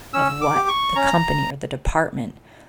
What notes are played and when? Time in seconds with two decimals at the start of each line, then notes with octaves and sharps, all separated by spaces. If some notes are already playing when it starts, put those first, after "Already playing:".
0.13 C#4 E6
0.41 D6
0.54 G4
0.68 C#6
0.95 C#4 A#5